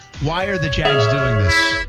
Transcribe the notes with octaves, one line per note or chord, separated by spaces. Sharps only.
C#5
G#4 E5 F6
E4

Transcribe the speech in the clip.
Why are the Jags doing this?